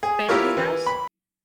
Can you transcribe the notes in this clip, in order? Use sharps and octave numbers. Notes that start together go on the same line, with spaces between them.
G#4
E4 F4 G4 A#4 C#5
E3
B5